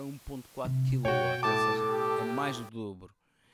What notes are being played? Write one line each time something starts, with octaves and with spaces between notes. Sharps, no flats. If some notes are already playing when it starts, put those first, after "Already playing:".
C3
B2 F#4 C#5 G5
A2 A4 A5 D6
G4